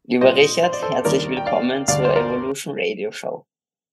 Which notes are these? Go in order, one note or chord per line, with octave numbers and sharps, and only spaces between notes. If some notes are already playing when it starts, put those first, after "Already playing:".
A#2 G3 C4 C5 D#5
C5
D5
A4 C5
D#2 D#3 G3 A#3 D4 A#4 D5
G5
D5 F5
D2 D3 G3 D4 D5 F5
C5
A#4 D5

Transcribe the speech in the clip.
Lieber Richard, herzlich willkommen zur Evolution Radio Show.